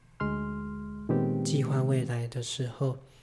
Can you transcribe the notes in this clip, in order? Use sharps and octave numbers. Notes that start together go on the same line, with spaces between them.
D2 G#3 C6 F6
A#2 D#3 G#3 B3 C4 G4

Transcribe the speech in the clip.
计划未来的时候，